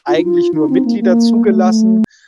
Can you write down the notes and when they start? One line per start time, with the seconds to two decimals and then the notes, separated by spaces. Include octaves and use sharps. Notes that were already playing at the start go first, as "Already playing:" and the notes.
0.08 F4
0.16 D#4
0.24 F4
0.54 D#4
0.70 C4
0.85 A#3
1.00 A#3
1.45 A3